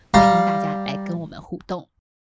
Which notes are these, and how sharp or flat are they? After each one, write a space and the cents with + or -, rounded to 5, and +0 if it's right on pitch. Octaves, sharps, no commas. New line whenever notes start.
G3 +0 F5 +0 A#5 +0